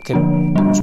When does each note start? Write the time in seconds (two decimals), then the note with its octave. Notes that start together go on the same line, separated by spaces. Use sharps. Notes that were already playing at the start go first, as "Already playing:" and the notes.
Already playing: D7
0.13 D3 F3 A#3 D4
0.56 G3 D4